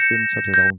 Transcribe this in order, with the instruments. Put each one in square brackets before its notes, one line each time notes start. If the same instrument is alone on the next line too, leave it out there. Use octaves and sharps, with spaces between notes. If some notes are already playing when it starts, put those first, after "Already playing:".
Already playing: [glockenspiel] G6 A#6 C#7 E7
G6 A#6